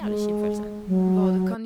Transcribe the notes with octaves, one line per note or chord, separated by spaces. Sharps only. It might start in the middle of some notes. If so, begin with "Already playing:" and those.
G#3
F#3